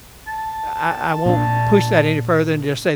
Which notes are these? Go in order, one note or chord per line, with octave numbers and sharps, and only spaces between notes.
A5
A#2 D4